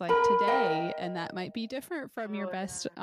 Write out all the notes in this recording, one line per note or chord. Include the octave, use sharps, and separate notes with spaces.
A#4 B5
A#4 D#5 E5 G5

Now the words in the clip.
like today. And that might be different from oh, your best yeah.